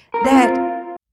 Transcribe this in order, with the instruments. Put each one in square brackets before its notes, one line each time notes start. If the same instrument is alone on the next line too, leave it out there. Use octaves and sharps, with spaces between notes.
[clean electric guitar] A#4
C4
F4